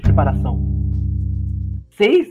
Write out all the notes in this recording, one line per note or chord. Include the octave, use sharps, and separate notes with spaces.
C#2 G2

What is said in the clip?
preparação. Seis